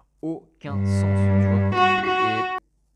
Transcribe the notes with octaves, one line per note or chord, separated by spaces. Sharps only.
G2
F#4
F#4